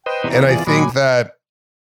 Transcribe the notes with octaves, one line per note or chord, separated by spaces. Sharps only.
B4 C5 D#5 G5
E2 C3 E3 D#4
B3 A4
E3 F4 G#4 D5
A#2 F#3 G#3 G#5 B5 D6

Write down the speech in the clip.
And I think that